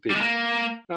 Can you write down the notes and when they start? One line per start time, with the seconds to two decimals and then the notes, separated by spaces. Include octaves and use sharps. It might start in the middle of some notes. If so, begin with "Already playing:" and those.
0.10 G3
0.16 G#3
0.21 A#3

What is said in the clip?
período. É